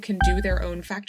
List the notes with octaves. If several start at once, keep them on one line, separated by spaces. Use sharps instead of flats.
A#1 G5 G6
A#1